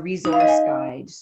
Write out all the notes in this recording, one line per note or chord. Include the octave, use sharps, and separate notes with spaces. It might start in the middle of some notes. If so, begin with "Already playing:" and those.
D#4
F5
D#5
G#5